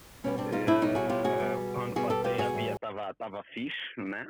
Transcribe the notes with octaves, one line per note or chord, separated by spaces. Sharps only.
B2 G3 B3 C#4
C4 D4
D#4 F4
D4 E4
B2 G3 B3 C#4 D#4
F#4 G#4
F4 G4
F#4 G#4
B2 G3 B3
B2 G3 B3 F#4 G#4
G4 A4
F4 G4
F#4 G#4
A2 E3 G3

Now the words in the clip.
Eh, quando passei a via estava tava fixe, né?